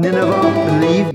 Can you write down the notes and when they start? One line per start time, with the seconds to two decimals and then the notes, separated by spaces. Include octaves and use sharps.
0.03 C#4 C#5
0.12 B4
0.22 G#2 E4
0.32 G4
0.42 G#2 E4
0.56 G4
0.62 E3
0.69 G#4
0.81 E3 B4